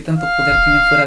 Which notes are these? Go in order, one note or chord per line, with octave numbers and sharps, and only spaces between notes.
F5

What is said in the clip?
tanto poder tienen fuera